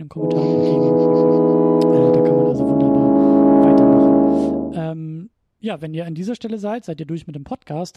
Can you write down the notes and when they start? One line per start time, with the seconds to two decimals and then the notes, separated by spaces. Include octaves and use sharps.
0.18 E3 B3 D#4 G#4 B4
2.51 D#2 D#3 G#3 C#4 E4